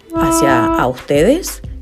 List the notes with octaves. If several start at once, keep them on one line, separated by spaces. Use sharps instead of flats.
E4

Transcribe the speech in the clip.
hacia a ustedes